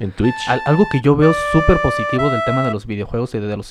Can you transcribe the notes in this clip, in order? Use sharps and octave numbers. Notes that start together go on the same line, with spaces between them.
A5
D5
E5